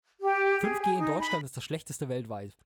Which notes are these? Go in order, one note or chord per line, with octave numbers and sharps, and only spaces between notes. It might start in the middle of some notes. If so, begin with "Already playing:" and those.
G4
G#4
G#5
D#4
B5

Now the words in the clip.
5G in Deutschland ist das schlechteste weltweit.